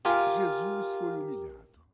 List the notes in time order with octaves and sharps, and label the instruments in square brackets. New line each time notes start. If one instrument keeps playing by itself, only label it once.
[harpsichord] F4 G#5 [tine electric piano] G4 A#4